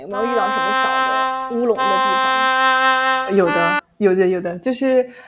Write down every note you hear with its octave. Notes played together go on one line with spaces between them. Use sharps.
C4
C4
D4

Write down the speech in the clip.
有没有遇到什么小的乌龙的地方？有的，有的，有的，就是，